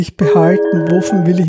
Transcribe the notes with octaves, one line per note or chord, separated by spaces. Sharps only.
G#4 D5
E4 D5
E4 D5
C#5
C#5 D5
C#5 G5